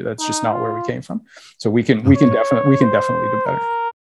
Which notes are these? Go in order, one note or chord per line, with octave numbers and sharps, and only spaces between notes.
D#4
F4
C#5
C5
A#4